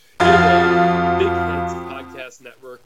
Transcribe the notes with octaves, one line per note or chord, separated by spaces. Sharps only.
F2 F4 F#4 F5 A6